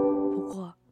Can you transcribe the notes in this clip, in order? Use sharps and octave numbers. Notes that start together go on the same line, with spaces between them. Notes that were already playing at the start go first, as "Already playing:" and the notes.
Already playing: D4 G4 B4